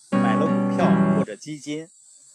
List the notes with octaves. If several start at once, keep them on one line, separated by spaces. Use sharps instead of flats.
B2 G3 C#4
B2 G3
F#2 E3 G3